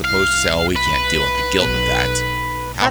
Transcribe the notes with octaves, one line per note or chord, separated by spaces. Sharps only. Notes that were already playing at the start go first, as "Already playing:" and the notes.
F5
B4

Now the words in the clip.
opposed to say, oh, we can't deal with the guilt of that. How